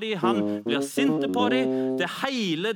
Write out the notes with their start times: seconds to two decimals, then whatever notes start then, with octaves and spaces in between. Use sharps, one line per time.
0.23 A#2
0.34 G#2
0.66 A#2
0.76 C#3
0.97 C#3
1.08 D#3
1.18 C#3
1.28 F#2
1.39 G#2
1.49 C3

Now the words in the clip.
de, han blir sinte på de. Det er hele